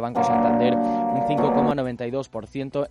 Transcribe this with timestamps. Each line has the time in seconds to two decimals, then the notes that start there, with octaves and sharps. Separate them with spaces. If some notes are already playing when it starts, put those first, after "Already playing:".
0.15 G2 D3 F#3 A#3
1.37 B2 F#3 A#3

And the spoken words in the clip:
Banco Santander un 5,92%